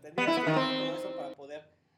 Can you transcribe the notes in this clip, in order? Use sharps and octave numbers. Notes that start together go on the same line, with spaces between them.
B3
E4
B3
D#3
C4